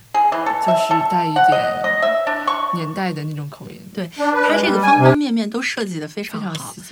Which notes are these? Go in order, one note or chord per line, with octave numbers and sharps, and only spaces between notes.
G#4
E3
A4
E5
A4
F#5
D#5
D#5
E5
D4
C#6
D4
B4
G#3
G3
G#5
C3